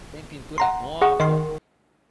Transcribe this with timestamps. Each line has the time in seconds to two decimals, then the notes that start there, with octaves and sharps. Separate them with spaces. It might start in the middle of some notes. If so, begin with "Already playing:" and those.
0.58 F#5 A#5 C6
1.02 G#4 F#5 C#6
1.20 D#3 D#5 C6